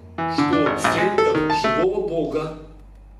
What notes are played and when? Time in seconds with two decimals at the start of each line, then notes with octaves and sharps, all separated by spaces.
0.18 E3
0.38 D3
0.53 D4
0.66 G#1
0.84 A#1
0.98 G#3
1.18 A4
1.35 D#3
1.50 A5
1.64 A3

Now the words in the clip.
что церковь живого Бога,